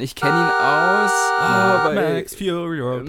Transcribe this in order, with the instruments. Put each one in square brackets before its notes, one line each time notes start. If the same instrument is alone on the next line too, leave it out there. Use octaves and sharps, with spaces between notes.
[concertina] G4 A#4 F#5 F6 F#6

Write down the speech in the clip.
Ich kenne ihn aus oh, bei Max Fury Road.